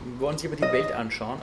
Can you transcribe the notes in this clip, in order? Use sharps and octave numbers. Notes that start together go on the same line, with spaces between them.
D#5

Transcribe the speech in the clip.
wollen sich aber die Welt anschauen,